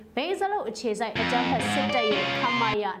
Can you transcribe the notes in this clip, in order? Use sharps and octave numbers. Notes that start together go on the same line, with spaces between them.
F2
F2 G#2
D5
C#4 F4
C3 C6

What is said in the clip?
ဘိန်းစလုတ်အခြေဆိုင်အကြမ်းဖက်စစ်တပ်ရဲ့ခမာယ